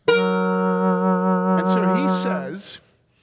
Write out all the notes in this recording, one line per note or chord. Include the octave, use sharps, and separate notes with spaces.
F#3 A#4